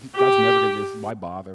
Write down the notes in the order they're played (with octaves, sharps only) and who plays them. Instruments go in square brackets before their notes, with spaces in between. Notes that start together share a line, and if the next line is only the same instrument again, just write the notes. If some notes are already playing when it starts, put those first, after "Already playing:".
[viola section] G4